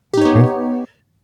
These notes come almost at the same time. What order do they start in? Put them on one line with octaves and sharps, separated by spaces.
G4 D#4 C#5 B3